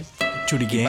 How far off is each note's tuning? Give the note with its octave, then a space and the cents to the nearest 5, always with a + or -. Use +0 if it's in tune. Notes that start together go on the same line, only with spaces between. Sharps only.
E5 +0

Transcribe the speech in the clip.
Y Churiquén.